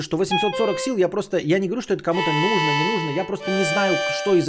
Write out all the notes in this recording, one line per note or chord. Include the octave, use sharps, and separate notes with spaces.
G#5
C5
A4 B5
D5 G5